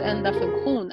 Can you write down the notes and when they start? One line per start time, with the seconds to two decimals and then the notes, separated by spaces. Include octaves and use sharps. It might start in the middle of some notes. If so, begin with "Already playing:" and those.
Already playing: F2 C#3 G3 G#4
0.27 G#4
0.36 A#4
0.47 G#4